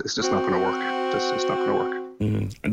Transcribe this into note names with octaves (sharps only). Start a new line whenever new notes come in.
C4 F#4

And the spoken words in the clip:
It's just not going to work. Just, it's not going to work. Mm.